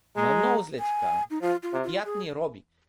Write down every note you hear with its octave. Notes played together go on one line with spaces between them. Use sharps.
G#3 A#5
G#5
D#4
F3 F4
F4
C3
F4
G#4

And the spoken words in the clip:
Ма много зле ти казвам. Пиятни роби.